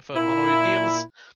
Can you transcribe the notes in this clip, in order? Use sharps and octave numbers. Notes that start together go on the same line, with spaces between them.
A#2 E4